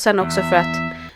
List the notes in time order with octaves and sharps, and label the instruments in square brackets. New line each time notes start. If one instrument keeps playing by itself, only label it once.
[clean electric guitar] E2 [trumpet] E5